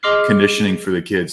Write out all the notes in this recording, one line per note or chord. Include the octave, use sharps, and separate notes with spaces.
G#4 D#5 C6 D6 F6 C7